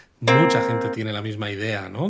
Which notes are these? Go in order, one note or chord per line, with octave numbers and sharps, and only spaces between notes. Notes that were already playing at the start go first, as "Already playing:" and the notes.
A#3 C4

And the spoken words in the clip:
mucha gente tiene la misma idea, ¿no?